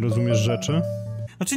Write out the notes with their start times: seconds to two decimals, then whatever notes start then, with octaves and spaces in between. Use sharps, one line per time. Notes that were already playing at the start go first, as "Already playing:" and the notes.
Already playing: F#3
0.11 C#5
0.30 F#3 D5
0.49 E5
0.68 A2 D5
1.06 A2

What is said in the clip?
rozumiesz rzeczy. Znaczy